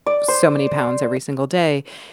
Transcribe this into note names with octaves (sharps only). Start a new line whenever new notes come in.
D5
C5